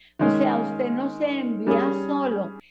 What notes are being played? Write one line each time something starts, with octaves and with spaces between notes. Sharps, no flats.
D#3 G#3 C#4
G3 C#4 G#4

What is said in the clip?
O sea, usted no se envía solo.